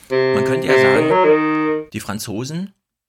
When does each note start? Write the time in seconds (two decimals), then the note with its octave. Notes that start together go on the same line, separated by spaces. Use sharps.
0.11 C3
0.68 C3
0.96 D#3
1.10 F#3
1.24 D#3